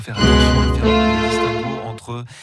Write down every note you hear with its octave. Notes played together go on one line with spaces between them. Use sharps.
C#2 F#2 B2 G#3 C6 F#6
A3 F4